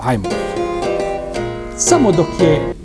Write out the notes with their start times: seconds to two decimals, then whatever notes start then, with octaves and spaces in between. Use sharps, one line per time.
0.24 F4
0.30 G2 F3 G#3 G4
0.56 F4
0.82 F2 E3 G3 G4
1.00 G4
1.34 A#2 G#3
1.87 A#2 G#3 G4
2.13 E4
2.39 A#2 F3 G#3 C#4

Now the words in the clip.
Ajmo. Samo dok je,